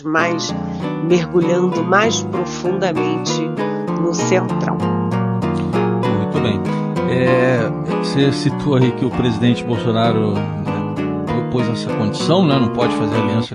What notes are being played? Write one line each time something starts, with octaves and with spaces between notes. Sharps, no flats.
B2 G#3 D4 F4
F2 D3 G#3
D#3 F#3 B3 D4
D#2 D#3 A#3
D3 F#3 B3 D4 F#4
B2 G#3 B3 F4 B4
G#2 D#3 F#3 B3 F4
D#2 D#3 A#3 D4 F4
D2 D3 F3
B2 F#3 D4 F#4
D#3 A#3 F4 B4
D3 G#3 D#4 G#4 B4
D2 D3 F3
B2 A#3 D#4 G#4
D2 D3 F3
G#2 F3 A#3
A#2 F#3 A#3
F#2 D#3 A#3 F4
A#2 F#3 A#3 F4 G#4
D3 F#3 D4 F#4 B4
F#2 D#3 A#3 D#4 F#4
D#3 G#3 B3
F#2 F3 B3
B2 F#3 A#3 D4 F4
D#2 D3 F3
F3 G#3 B3 D4 G#4
D3 F#3 D4 F4
B2 F#3 D4
A#2 G#3 D#4 F#4 A#4
F2 D#3 A#3 D4 F#4
F3 G#3 B3
F3 B3 D#4 A#4
D#3 F#3 B3
D#2 D#3 G#3 D#4 A#4
G#2 D#3 G#3 B3 D4
F#2 D3 G#3 D4 F#4
D#3 A#3 F4 B4
D#3 G#3 D#4 A#4
D3 F3 B3 D4
A#2 F#3 B3
B2 A#3 F4
D2 D3 G#3 D4 G#4
A#2 G#3 B3 D4